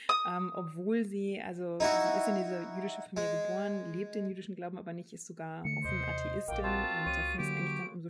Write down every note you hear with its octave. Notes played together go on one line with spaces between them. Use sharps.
D#6
D#4 E4 F#4
G#3
D3 A3 C#7
D#2 C3 C5 D#5
E1 A#1 A#3 G5 D6
C4 F4 F#4 A5 C6
C#2 C#5 D#6 D#7
D3 F#3 A#3 G4 D7